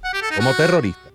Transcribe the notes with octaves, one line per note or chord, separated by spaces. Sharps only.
F#5
G4
A4
D#4
F#4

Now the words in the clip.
como terrorista.